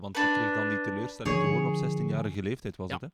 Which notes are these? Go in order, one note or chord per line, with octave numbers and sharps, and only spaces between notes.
D4 B4
D3 F3 D4 G#4 C#5